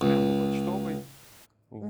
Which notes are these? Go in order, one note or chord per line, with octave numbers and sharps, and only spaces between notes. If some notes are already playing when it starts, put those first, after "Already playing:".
C#2